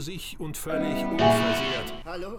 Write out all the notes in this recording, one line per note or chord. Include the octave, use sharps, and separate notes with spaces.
G3 B3 C#4 E4 B4 D#5
A#2 A3 F#4 G#4 E5 F#5 G#5